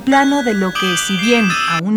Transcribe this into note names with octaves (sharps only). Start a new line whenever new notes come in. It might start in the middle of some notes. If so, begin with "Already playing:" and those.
F#6 G#6 B6
D6 D#6 G6 D7 F#7 G7
C7 E7
D#6 E6 A6 D#7 E7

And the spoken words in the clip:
plano de lo que, si bien aún